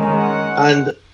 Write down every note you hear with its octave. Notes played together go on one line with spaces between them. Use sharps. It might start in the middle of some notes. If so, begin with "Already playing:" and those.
Already playing: D#3 G#3 C#4
F#5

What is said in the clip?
And